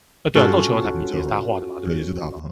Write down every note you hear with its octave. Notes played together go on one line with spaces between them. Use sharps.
C#4 F4 F#4 A4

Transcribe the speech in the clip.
对啊，斗球和坦平也是他画的嘛，对不对？是他，